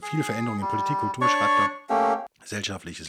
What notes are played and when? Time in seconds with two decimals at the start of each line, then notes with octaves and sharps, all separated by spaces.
0.02 G#4
0.61 G3
1.21 D4 C#5 D5 C#6
1.89 A3 A#3 C#4 G4